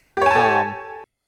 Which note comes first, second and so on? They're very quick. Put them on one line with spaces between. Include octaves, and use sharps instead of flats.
G4 C#5 G#5 A5 A4